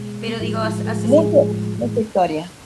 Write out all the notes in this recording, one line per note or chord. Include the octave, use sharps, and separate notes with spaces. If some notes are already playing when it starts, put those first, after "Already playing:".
Already playing: B2 G#3
A2 F3 G#3 E4
E4
A4
G#4
A2 E3 G#3